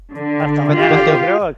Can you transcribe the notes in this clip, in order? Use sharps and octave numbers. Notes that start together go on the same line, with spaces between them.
D3
F4 G4 F5